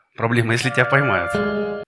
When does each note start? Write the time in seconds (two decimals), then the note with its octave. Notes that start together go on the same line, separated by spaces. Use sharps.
0.64 D5 F5
1.35 G#3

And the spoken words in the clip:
проблема, если тебя поймают.